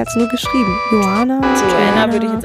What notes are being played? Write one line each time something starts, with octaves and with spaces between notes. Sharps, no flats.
E5
B4 D5 D6
B3 D4 F#4 G#4 B4